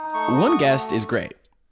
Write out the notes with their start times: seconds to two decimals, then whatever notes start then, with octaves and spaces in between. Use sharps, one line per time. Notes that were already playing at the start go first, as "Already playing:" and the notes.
Already playing: D#4
0.14 A3 C#6
0.36 F#4 D#6
0.52 C#6
0.58 A3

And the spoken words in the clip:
one guest is great.